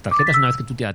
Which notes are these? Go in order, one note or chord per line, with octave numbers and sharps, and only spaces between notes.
D6
A6
B6
E6